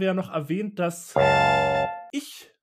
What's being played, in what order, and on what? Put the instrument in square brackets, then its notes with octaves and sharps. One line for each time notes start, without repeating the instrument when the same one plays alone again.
[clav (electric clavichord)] C#2 F#2 [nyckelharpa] F5 A5